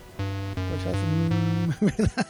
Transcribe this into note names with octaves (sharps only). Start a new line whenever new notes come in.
G2
F#2
G2
G#2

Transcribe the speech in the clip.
Pues hace ¿verdad?